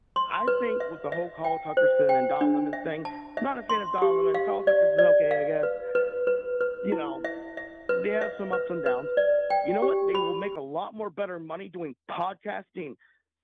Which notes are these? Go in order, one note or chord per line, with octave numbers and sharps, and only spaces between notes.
C6
B4
E5
E5
G5
C5
G5
D4
E5
A5
E5
C6
G4
F5
D5
D5
F5
B4
B4
B4
B4
E4
E5
E5
B4
E5
B4
B4
D5
G5
G4
B5